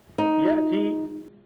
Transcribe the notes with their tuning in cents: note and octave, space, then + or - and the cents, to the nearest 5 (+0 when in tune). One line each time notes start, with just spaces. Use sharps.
D#4 +10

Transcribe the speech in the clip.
يأتي